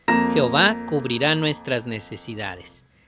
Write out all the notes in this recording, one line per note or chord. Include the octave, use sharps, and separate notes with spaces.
F2 A#3 A#5 A#6 E7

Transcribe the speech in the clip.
Jehová cubrirá nuestras necesidades.